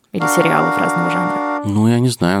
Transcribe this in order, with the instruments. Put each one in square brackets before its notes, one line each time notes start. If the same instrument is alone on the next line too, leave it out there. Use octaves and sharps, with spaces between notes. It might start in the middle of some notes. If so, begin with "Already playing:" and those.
[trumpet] D4 [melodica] F#4 A#4 F5